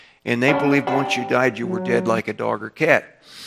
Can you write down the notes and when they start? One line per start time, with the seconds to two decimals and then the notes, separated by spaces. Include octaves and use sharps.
0.48 C#4 D4
0.87 G3 C4 D4
1.63 F#3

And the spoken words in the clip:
and they believed once you died, you were dead like a dog or cat.